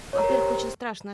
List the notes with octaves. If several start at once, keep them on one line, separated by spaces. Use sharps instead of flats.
C#5
A#5
A#4
G4
C5